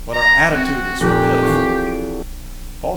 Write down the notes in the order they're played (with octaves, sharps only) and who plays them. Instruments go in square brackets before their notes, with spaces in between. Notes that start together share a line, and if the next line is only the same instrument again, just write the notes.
[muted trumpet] A#5
[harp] C4 [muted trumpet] F#4
[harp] F1 A#1 F#6 [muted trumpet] G4
[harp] E2 F5 C#6
D7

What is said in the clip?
but our attitude is pitiful. Paul